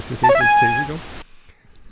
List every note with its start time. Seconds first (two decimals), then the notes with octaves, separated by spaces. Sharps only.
0.23 A5
0.29 C#5
0.35 E5
0.41 G#5